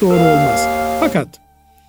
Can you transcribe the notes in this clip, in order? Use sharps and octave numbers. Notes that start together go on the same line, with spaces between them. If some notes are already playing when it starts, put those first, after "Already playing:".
D#2 A#4 F5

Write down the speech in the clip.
doğru olmaz. Fakat